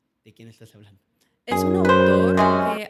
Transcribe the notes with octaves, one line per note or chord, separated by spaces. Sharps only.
F#2 G#4
B4 C5
C3 G#3 C#4